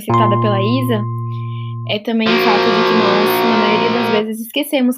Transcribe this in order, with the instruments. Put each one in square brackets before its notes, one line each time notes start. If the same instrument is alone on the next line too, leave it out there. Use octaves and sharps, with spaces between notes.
[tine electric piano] A#2 C6
[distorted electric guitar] F3 A#3 [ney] F#4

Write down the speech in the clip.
citada pela Isa, é também o fato de que nós, na maioria das vezes, esquecemos